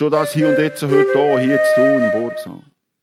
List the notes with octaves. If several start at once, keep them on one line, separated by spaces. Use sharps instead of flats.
D5
C5
G4
C5
D#5
D#5